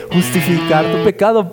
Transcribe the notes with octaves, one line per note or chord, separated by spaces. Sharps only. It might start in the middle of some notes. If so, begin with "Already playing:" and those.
F#3 E5
B2
C#3 E4
C#3
E3 E4
A4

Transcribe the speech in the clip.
justificar tu pecado